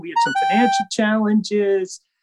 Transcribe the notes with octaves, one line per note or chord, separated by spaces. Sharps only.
A#5
F#6
G5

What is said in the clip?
We had some financial challenges,